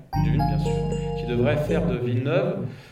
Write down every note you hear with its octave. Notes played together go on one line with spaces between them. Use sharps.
G#1 G2 D3 F3 G5 A#5
F5 G#5
A#4
A#4
G#1 G#2 F3 G#4 C5